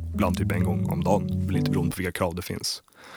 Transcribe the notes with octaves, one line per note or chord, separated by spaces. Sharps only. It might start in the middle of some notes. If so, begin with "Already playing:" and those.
Already playing: E2
F#3 G#3
G#2
F#3
D3
F#3
F#2
D3 B3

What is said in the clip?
ibland typ en gång om dagen. Lite beroende på vilka krav det finns.